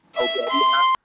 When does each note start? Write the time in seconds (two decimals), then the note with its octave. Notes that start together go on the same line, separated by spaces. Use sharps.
0.15 E5
0.49 C6